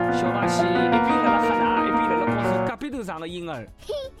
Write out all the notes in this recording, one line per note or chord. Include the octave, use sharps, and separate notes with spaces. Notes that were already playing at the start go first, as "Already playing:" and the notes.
Already playing: A#2 F3 F4
B3
A#2
F3
F4
B3
A#3
D#4
A#3
A#4
A#3
D#4
A#3
A#4
A#2
F#3